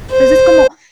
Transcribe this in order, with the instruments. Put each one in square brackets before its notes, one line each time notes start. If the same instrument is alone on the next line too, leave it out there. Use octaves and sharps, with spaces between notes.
[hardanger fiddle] C5